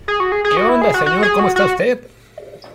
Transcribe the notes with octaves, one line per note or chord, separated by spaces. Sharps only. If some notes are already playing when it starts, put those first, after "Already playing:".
G#4
F#4
G#4
G#4
F#4
E4
G#4
F#4
F#4
G#4
F#4
F#4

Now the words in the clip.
¿Qué onda, señor? ¿Cómo está usted?